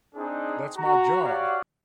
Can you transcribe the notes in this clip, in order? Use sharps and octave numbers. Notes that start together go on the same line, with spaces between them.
C4 D4 D#4 G#4
F#4 A#5
F#4 G4 C#5 D5 F5 F#5